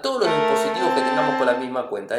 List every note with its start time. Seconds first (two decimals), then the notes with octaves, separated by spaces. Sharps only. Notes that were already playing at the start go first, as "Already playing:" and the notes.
0.23 A3 A#4
0.75 C4 A5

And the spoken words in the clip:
todos los dispositivos que tengamos con la misma cuenta.